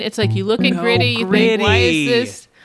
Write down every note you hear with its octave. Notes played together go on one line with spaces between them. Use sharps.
A2
F#3 B3
A2
F#3 B3
F#2